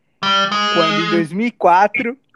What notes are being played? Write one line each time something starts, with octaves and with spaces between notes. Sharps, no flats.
G3
G#3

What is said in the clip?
Quando em 2004